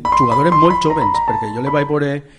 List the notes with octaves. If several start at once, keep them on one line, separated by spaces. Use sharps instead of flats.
B5
C6
B5
C6
B5
A#5
B5
A#5
A5
B5